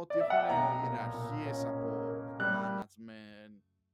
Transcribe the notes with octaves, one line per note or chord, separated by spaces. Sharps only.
D5
E5
F#5
G5
B1 A#5
A#2
A#2
C#4
A#3
A#3
G3 F#6